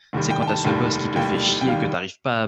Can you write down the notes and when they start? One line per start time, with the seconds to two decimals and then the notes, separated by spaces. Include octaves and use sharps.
0.13 F1 D#2 D#3 G3
0.31 G5
0.42 G5
0.47 A5
0.65 F1 D#2 D#3 G3
1.16 F1 D#2 D#3 G3 G5
1.61 G5
1.67 D#3 G3 F5